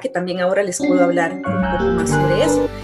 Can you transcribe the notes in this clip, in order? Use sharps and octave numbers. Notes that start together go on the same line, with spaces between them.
C#4 D4 F#4 C7
G#2 F#3 C#5 F5 C#6 F#6
G#5 A#5 E6 F#6 G6
A#3 G4
D3 A4 A#4 G#5 C6 F#6
D4 A#4 B4